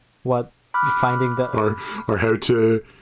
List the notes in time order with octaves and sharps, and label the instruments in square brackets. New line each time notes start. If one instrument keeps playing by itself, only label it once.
[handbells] B5 D6 F6 F#6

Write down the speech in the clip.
what finding the Or or how to